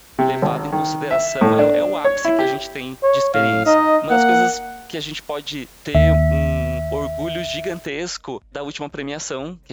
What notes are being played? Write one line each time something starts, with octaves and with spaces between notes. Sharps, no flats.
C3
G#1
D#3
E5
A2
D4
C#5
E4
G4
C#5
A2 F5
D#4 D#5
A#3 F#5
D#2 E5